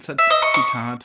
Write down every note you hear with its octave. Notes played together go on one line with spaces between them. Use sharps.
E5
D#5
C#6
C#6